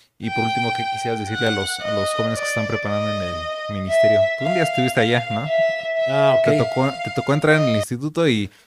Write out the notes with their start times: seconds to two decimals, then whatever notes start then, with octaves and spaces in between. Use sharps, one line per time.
0.26 G5
1.30 F#5
1.82 D#5
2.34 D5
2.85 D#5
3.89 E5
4.42 F5
4.93 F5
5.46 E5
5.97 E5
6.49 F5
7.52 D#5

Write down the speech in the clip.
Y por último, ¿qué quisieras decirle a los, a los jóvenes que están preparando en el ministerio? Tú un día estuviste allá, ¿no? Ah, ok. Te tocó, te tocó entrar en el instituto y